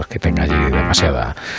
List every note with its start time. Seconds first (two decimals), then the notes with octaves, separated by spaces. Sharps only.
0.24 F2
0.49 E2
0.72 F2
0.97 F2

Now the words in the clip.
es que tenga allí demasiada,